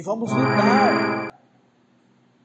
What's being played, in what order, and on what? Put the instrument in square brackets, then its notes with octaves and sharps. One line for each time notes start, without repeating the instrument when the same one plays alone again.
[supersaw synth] A2 C3 G#3 D7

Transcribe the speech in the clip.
vamos lutar